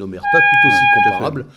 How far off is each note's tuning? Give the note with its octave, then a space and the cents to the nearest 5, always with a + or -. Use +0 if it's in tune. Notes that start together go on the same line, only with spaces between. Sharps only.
G#5 -30